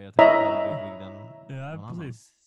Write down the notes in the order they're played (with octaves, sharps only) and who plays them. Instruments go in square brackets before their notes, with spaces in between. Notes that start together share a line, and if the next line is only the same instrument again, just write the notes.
[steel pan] E4 C#5 D#5 E5 A#5 B5